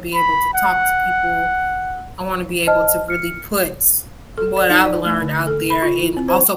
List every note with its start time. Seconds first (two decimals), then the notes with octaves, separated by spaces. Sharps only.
0.14 B5
0.54 F#5
2.67 C5 D#5 A5 F6
3.08 F6 C#7
4.38 A4
4.57 D5
4.70 D#4
4.85 D5
5.05 A3
5.22 D3
5.47 A4
5.70 B5
5.82 F4
6.00 E4
6.17 C4
6.28 C5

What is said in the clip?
be able to talk to people. I want to be able to really put what I've learned out there and also